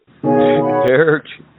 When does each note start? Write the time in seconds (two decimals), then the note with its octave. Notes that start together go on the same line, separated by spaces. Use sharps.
0.23 B2 D#3 G#4 C#5 F5 G#5
0.61 G#4 C#5 F#5 B5